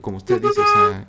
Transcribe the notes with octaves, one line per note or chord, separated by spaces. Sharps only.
F#4
G#4
G#4